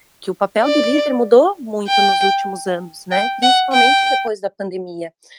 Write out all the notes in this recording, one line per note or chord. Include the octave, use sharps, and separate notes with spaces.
D5
G5
G5
F#5
G5